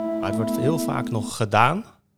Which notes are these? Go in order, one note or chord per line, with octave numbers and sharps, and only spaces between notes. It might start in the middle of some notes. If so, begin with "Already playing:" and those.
Already playing: A3 E4
A3
B3 E4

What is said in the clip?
maar het wordt heel vaak nog gedaan,